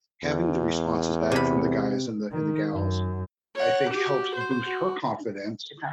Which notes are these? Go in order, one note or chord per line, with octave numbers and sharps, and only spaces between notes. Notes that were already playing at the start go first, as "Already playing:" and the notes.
E2
C3 B5
D#3
F#2
C#5 F#5
F#4 G4
C5
F#4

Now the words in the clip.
having the responses back from the guys and the and the gals I think helps boost her confidence,